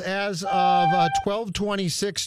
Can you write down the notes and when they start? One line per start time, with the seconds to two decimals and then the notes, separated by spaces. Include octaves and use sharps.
0.45 G5